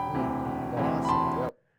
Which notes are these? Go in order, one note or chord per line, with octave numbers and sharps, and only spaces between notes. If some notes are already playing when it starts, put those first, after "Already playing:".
Already playing: E1 G5 B5
D2 C3 E3
E1
D2 C3 E3
B5
E1 A5 C6